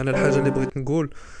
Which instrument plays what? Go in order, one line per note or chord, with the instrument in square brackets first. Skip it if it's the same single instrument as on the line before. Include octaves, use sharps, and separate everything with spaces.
[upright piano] C3 G3 D4 C5